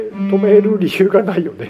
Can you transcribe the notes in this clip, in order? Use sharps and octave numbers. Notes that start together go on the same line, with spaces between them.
G3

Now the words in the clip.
止める理由がないよね。